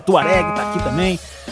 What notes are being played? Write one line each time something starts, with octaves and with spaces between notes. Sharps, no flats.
G#3